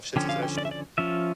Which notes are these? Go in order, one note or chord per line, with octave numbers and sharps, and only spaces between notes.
D3 F3 C#4 G5
F5
G5
D5
E5
D5
F3 C#4 F4 E5